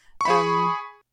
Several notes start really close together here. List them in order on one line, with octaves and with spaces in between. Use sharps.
C#6 B5 G#4